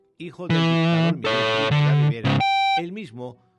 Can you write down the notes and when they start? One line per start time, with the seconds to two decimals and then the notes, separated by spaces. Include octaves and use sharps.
0.50 E3
1.25 A4 C#5
1.71 D3
2.25 G#2 C#3
2.41 G5